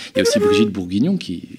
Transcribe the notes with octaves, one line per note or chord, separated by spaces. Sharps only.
C5
A#4
D5
G#4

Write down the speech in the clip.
Il y a aussi Brigitte Bourguignon, qui